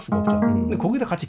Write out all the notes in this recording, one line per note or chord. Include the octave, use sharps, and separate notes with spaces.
G#3
G#3
A#3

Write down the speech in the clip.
수가 없죠. 음. 근데 거기다 같이